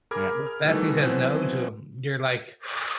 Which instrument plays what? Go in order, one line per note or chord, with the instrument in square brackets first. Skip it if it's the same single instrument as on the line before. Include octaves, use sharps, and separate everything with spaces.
[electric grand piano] G#4 A#4 B5 D6 F6 G#6
F6
B2 D#3 E3 G3 A3
B2 E3 F#3 C4